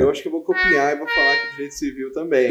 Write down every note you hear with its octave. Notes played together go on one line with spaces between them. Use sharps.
F#4
A#4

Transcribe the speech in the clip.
Eu acho que eu vou copiar e vou falar que o direito civil também.